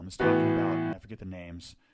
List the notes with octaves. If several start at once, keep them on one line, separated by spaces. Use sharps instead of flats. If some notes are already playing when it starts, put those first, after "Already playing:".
A2 E3 B3 F#4